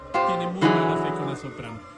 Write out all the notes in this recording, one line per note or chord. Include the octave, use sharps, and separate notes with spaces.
A#2 F4 G4 C5
D3 E3 F#3 D#4 E4 G#4